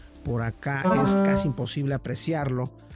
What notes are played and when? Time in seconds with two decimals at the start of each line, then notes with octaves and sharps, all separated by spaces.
0.84 F#3
0.90 A3
0.96 C4
1.03 G3